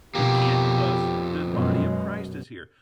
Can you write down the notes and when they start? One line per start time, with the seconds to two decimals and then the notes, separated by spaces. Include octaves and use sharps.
0.15 F2 B2 A#3 G4
1.50 F#2 B2 G#3